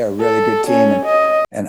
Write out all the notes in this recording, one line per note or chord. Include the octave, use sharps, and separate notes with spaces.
A4
C#4
D#5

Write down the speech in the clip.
are a really good team, and and